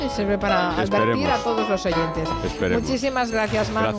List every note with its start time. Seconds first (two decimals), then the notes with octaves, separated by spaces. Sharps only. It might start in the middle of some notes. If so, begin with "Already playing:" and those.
Already playing: E3 A3 C#4
0.49 E5
0.58 C3 D#3
0.91 C5
1.24 E3 G#3 C#4 G#4
1.47 E4
1.58 F#4
1.91 C3 E3 G#3 C4 E4
2.25 E4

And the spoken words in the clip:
Y sirve para advertir a todos los oyentes. Muchísimas gracias, Manu.